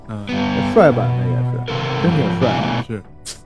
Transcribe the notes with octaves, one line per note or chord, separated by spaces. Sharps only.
G2 B3
B2
C3 E3 A4 A#4
G#2 F3
B2 E3 D4 F#4 G#5
B2 D#3 E3 A3